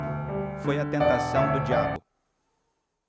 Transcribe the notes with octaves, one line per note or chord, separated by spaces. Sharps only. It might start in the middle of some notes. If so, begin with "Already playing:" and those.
Already playing: E1 D2
G3
D3
E1 D5 F#5
D2 C#5 E5
A1 D5 F#5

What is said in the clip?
foi a tentação do diabo.